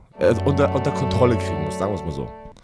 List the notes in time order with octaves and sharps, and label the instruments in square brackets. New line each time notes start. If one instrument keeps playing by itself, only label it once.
[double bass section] F#2 [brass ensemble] F#3 [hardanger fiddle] A3 D5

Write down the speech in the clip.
Also unter, unter Kontrolle kriegen muss, sagen wir es mal so.